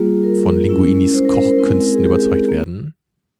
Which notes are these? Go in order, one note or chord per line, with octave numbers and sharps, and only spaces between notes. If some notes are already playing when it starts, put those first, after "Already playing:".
Already playing: G3 A#3 F4 G#4
A#4
G#3 C#4 E4
C5
A#4
C5
A#4
G#3 C4 E4 A#4
A#4
A#4
G#4
G4
A#3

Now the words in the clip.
von Linguinis Kochkünsten überzeugt werden.